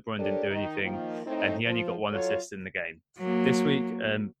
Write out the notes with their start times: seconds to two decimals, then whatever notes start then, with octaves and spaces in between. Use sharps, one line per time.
0.19 D4 G4 A4 A#4 C#5 D5
0.51 D#3 D#4
0.82 D#3 F3 A#3
1.26 A2 C4 D#4
1.65 F3
2.11 F#3 F4 A4 C#5
3.19 F#3 A#3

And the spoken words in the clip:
Bruyne didn't do anything, and he only got one assist in the game. This week, um,